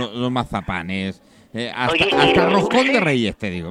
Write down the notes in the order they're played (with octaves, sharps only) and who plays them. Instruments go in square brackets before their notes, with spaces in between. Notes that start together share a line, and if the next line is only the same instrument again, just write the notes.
[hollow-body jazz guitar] C#4 F4 F#4 G#4 B4 G5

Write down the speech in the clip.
mazapanes, eh, hasta, Oye, ¿y hasta los roscón de reyes, te digo.